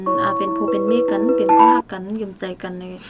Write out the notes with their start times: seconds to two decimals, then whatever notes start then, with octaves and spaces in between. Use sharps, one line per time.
0.06 E4 C#5 C#6
0.27 E4
0.47 E4
0.68 B4
0.88 B4
1.09 E4
1.29 B4
1.49 E4 A5
1.59 B5